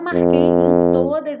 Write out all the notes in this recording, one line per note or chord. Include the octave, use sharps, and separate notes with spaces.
F2